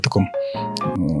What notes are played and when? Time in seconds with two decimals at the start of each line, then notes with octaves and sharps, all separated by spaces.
0.17 F5
0.34 C#5
0.54 A#1 G#3 A#5
0.81 F#4 C5 G#5 D6